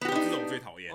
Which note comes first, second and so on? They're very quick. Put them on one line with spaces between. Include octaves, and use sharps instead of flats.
B3 F#4 G4 D4 D#4